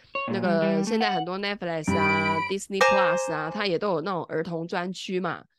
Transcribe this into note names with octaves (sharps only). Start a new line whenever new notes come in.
C#5
A#2
G3
G3
A3
F#5
G2 B5 D7
C5 G#5 A#5 D6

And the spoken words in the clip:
那个现在很多 Netflix 啊、Disney Plus 啊，它也都有那种儿童专区嘛。